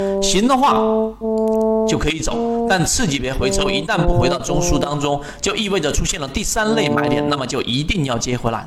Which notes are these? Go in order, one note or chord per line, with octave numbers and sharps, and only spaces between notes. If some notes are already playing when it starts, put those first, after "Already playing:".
Already playing: G3
A3
A3
A#3
G3
F3
F3
D3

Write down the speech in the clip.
行的话就可以走，但次级别回抽一旦不回到中枢当中，就意味着出现了第三类买点，那么就一定要接回来。